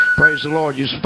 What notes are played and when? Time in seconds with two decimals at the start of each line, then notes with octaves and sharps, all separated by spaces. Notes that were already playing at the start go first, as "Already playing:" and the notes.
Already playing: F#6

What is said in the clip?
Praise the Lord. You